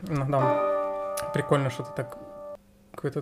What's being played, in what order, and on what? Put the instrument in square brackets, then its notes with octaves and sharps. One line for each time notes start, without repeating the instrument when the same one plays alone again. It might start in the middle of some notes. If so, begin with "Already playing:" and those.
[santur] G3 D4 D#5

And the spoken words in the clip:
Иногда прикольно что-то так, какой-то